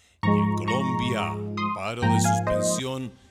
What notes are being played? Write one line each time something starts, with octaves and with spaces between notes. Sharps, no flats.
G#2 F3 G#3 A#5 C#6
A#5 C#6
C6 D#6
G#2 F3 A#3 G5 A#5
F5 G#5
C5 D#5